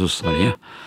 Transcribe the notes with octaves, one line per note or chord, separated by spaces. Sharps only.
B4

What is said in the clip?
Australiens